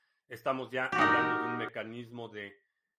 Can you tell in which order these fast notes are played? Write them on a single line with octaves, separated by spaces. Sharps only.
G4 F#4 D#4 A#4